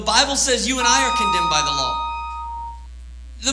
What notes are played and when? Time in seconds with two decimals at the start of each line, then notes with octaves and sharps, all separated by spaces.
0.81 A#5 D#6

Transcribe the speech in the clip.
Bible says you and I are condemned by the law. The